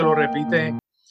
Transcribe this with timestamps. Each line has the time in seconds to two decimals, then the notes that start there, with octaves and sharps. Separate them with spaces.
0.02 A#3 D#5 G5
0.24 A#3
0.48 A#2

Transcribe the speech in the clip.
lo repite